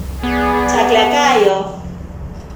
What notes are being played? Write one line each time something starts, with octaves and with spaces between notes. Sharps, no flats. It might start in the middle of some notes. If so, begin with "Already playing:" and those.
B3 G#4 D5